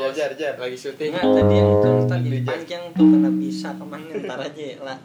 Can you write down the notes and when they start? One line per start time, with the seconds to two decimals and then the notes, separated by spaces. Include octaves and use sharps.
1.23 G#2 C4
1.41 G2
1.83 B2
2.96 F#3 D#4